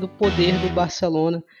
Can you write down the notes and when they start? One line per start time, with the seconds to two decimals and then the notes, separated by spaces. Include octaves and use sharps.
0.24 E2 F#4 E5